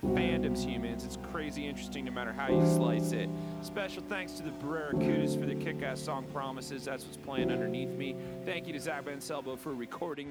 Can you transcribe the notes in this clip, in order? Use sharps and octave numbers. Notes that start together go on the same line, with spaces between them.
C2 B2 F#3 C4 F#4
E3 G3 D4 F#4 C5
D3 F#3 A3 C4 F#4
C3 F#3 C4 E4